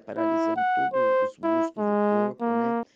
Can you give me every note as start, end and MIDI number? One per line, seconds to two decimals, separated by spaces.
0.17 0.56 64
0.56 0.87 78
0.93 1.26 72
1.43 1.65 64
1.79 2.28 56
2.41 2.80 58